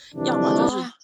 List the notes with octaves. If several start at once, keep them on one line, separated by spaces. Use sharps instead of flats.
G1 F2 C3 E3 D4